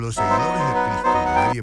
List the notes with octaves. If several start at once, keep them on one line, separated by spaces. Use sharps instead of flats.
F#3 B3 D#4 E5
C5
D#5
C5
B4
B4
F#3 B3 D#4 C5
D#5
F#5
G5